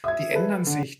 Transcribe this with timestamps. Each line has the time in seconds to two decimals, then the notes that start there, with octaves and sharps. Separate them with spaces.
0.04 E5 D#6 G#6
0.33 G#4 A4 B4
0.67 D3